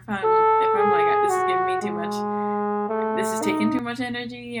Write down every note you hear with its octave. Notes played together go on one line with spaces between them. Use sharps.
A4
G#4
F#4
G#3
A3
D#4